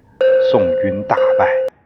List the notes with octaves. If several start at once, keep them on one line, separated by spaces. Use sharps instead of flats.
C5
C5